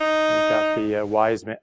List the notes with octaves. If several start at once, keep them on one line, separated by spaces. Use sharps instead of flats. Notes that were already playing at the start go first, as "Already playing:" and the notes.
Already playing: D#4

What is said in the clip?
We've got the uh, wise men.